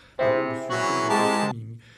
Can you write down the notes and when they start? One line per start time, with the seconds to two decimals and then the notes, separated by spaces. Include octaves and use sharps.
0.19 C3 C4 E4 G#4
0.70 E3 F#3 C#4 F#4
1.09 G#2 G#3 G4 A4 A#4 A5